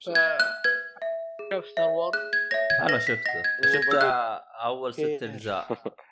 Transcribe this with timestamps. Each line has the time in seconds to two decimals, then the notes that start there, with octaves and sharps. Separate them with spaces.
0.15 G#6
0.27 E5
0.40 F#6
0.64 B4 G#6
1.02 E5
1.39 G#4
1.77 C#5 E5
2.13 G#4 F#6
2.33 G#6
2.51 C#5 E5 A#6
2.70 G#6
2.88 B4 A#6
3.07 B6
3.25 D#5 A#6
3.28 F#5
3.44 G#6
3.63 B4 G#6
3.74 A#6
3.82 G#6
3.91 E6
4.00 D#5 F#5 F#6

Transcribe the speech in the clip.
آه، Star Wars أنا شفته. شفته أول ست؟ أجزاء.